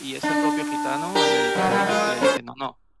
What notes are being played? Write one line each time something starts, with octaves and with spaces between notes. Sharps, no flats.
D4
D4 G4 A#4
G2 F#3
G3
G#3 F4
C#4 A#4 C5